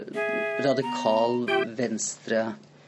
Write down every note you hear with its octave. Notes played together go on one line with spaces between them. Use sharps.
G#4 E5
B3 A#5
F4 G4 E5 G5